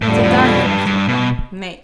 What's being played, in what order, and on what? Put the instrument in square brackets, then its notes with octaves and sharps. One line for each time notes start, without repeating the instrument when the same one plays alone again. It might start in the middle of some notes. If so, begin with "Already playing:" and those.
[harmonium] F2 D3 G3 [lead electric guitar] A2
[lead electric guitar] A2
B2
G2
G2
B2